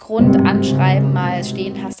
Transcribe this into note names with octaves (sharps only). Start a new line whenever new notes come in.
G#1 G2 C3 G3 C4
C#3
C3